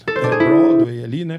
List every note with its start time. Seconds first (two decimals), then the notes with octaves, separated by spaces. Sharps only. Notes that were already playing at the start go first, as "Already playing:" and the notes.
0.08 A4
0.16 C5
0.24 D4
0.32 G#4
0.40 E4